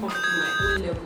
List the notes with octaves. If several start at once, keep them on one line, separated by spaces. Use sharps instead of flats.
D#6
G6
D#6 G#6
G6
G6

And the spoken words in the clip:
come to my own level.